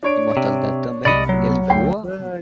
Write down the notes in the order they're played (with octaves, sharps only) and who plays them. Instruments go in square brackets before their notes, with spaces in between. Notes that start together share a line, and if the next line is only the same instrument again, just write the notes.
[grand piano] D4 C#5 D7
[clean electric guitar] C3
[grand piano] C2 B5 C#7 [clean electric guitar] D5 D#5
[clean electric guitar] F#3
[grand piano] D2 G5 C7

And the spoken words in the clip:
Imortalidade também. Ele Imortalidade. voa.